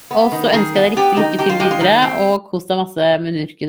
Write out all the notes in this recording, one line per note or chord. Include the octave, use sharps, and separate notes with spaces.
B3
D#3
D#3 G#4
B3
B3 G4
D#3 D#4
D#3 G4
F4
G#3 G4
F4
D#3
C4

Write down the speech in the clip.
Og så ønsker jeg deg riktig lykke til videre, og kos deg masse med nurket